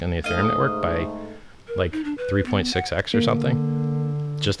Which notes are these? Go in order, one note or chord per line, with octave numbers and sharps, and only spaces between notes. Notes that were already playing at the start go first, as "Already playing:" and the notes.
G#2 A3 D#5 F5
A#4
D#4
D4
B4
B3
F#5
D3 A#3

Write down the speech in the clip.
in the Ethereum network by like 3.6x or something just